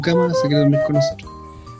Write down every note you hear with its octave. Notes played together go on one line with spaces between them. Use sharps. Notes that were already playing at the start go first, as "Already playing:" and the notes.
B4
C5
D#5
D#5
E5